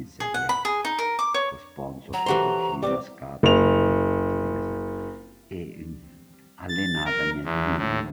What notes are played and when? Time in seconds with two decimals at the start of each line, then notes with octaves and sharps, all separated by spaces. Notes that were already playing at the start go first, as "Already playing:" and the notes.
0.20 G#4
0.34 F#5
0.49 B5
0.65 G#4
0.85 D#4
0.98 A#4
1.19 D6
1.34 C#5
2.13 F#3 A#5
2.26 E3 F#4 G4 A4 C5 C6
2.83 G3 B3 C4 D6
3.43 F#1 F7
6.69 A6
7.06 A#4
7.44 E2
7.77 A2